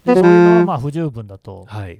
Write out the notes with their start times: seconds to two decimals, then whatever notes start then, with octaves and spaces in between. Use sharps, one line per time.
0.08 B3
0.15 F#3
0.23 F3